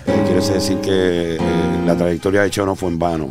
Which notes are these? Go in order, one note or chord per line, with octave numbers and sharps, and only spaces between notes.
G#2 G3 C#4
F2 F3 A#3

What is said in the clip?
Eh, quiere decir que eh, la trayectoria de Cheo no fue en vano.